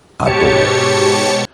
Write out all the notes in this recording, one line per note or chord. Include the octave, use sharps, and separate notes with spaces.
G#2 B2 G4 C#5 A5 C#7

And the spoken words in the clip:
a todo.